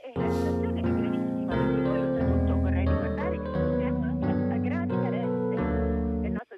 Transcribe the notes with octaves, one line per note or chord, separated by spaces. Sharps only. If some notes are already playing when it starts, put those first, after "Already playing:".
F2 C3 F3 A#3 G#4 A#4
A#2 F3 G#3 C4
C#2 C3 F3 A3 C4 A#4 C5
C5 D5
E2 B2 G#3 C4
D#2 D3 G3 C#5 D#5
B4 C#5
C5
D#2 D#3 F#3 B3 B4 C#5
G2 D3 F#3 B3
B2 F#3 B3 A#4 C5
A4 B4
D2 D3 F#3 A#3